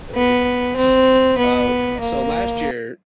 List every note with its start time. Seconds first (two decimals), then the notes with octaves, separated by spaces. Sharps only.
0.15 B3
0.76 C4
1.38 B3
2.00 A#3